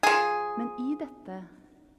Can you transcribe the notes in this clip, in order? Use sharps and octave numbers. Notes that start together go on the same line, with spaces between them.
F3 G#4